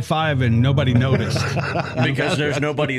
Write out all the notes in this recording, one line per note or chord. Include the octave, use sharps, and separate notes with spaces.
F#2 A2 C#3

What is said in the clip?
five and nobody noticed. because there's nobody